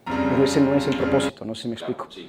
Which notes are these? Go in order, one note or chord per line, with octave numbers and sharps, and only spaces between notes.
F2 C#3 G3 A#5
F2 C#3 G3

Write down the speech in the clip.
Pero ese no es el propósito, no sé si me explico.